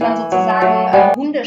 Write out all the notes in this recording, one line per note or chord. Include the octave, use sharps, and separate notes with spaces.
E3
F#3
F#3 A3
G3 B3